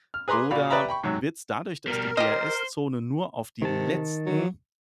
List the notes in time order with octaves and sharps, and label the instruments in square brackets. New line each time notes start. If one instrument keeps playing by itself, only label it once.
[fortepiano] F6
G#4 B4 A#5 C6 D6
A#2 F#4 D5 F5 B5
G4 B4 D5 E5 A#5 B5
G5 B5 C#6
G#2 C3 F#3
[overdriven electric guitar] B2 G3 [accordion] A#4
[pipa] G4 D#5 [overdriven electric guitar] C5
[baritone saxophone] C3 [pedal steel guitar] D#3 A5
[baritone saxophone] F#3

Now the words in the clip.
Oder wird es dadurch, dass die DRS-Zone nur auf die letzten